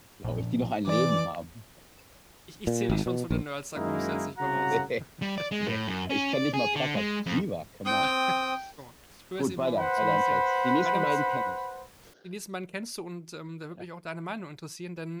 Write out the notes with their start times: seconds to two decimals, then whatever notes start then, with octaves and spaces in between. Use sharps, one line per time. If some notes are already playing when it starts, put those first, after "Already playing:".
0.24 A#1
0.87 E3 D5
2.67 A#2
2.90 G#1
3.06 B2
3.30 A#1
3.75 F#2 D#3 G#3 A#3 D#4 E4
4.38 C2 C#3 F#4 F#5 A#5
5.22 G3
5.38 D5
5.51 G#3
5.67 A2
5.88 F#2
6.10 C#4
6.33 D5
6.54 G#4
6.76 D3
6.96 G#3
7.26 F2
7.85 C4 G5 D#6
9.78 B4 C5 F#5 B5